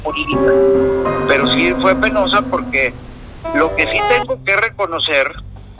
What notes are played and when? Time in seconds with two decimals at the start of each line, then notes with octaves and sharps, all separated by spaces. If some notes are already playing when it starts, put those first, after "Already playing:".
0.09 C#6
0.32 C3 G3 C#4 G4 C#5
0.74 F2
1.05 G1 D#5 C6
1.43 B3 C4
3.44 E4
3.63 G2
3.78 A2
3.98 G#4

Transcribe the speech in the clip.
política. Pero sí fue penosa porque lo que sí tengo que reconocer